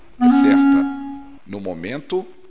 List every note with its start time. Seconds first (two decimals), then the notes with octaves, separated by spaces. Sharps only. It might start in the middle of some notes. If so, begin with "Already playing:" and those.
0.21 B3
0.31 C#4